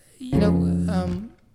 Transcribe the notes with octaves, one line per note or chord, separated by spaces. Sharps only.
F2 C#3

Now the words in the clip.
you know, um,